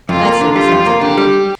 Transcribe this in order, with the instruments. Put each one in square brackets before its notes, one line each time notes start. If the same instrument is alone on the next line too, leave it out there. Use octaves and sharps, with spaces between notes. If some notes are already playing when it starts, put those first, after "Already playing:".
[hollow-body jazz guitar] F2 [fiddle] F4
[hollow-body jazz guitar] A#3
D3
[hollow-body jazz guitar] G3 [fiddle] F4
[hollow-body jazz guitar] F2
A#3
[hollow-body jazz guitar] D3 [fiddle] G4
[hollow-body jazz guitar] G3